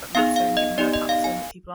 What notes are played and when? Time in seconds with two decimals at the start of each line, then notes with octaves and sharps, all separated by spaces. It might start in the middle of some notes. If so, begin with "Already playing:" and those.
0.15 B3 D#4 G#4 F5
0.36 F5
0.57 D#5
0.78 B3 D#4 G4 D5
0.93 D#5
1.09 F5
1.24 G#5